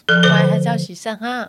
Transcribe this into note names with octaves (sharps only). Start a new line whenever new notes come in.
F3 A4
D3 A4 C5